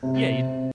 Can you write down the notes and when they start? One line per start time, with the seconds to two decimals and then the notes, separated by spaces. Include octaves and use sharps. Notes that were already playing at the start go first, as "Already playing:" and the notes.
0.03 C3
0.47 C3